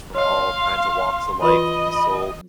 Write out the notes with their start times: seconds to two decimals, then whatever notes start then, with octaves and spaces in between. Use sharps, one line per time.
0.15 C#5 D#5 F5 C6
1.41 E3 F4 B4 D#5 B5